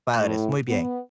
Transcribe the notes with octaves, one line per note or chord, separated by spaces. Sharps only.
A2
B3